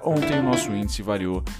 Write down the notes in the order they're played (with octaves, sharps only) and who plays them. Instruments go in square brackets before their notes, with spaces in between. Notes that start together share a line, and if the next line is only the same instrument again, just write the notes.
[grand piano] D3
[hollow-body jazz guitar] E4
D4
[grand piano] F4
[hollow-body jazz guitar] E4